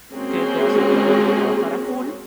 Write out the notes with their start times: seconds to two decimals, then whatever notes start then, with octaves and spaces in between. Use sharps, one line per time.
0.14 G#3 A#3 C4 C#4 F#4 G#4